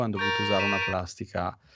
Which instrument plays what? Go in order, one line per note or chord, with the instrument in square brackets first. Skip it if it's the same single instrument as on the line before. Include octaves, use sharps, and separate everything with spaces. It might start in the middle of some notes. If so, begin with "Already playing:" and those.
[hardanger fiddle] A#4 [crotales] C#6 G6 A6
[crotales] B6 D#7 E7